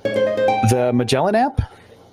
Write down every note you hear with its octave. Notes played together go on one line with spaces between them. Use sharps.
C#5
C5
D#5
C5
G5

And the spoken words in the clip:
the Magellan app,